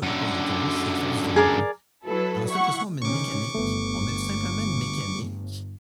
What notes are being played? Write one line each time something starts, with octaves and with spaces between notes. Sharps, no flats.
F#2 D3
G#4 A#4 D5
F#3 E4 A4 B4
E4 F#5 C#6
C3 D#3 C#4 C#6 D6
G1 A3 B3